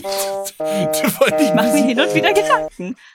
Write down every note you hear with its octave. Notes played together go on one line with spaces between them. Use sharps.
G3
D#3
D#3
G#2
D#3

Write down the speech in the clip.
Ich mache wie mir hin und wieder Gedanken.